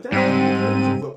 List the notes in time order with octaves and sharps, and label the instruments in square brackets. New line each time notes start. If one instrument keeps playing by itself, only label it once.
[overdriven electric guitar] G#2 [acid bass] G3 [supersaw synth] C4 D#7